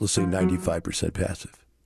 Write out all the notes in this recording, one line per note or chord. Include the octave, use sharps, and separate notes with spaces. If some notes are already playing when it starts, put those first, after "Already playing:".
F3
F#3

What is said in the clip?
Let's say 95% passive.